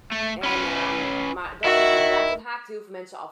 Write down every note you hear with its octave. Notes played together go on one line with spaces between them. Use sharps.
A3
C#4 B4
D#3 E4 F#4 E5